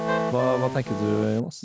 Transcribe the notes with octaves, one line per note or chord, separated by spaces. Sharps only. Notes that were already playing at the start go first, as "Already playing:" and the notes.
Already playing: E3 A3
C5
C3 D5
E3 A3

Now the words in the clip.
Hva, hva tenker du, Jonas?